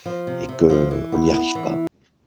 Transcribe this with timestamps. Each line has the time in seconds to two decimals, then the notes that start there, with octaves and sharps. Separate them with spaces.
0.06 F3
0.27 C3
0.49 C3
0.69 F3
0.91 E3
1.12 B3
1.34 B3
1.55 E3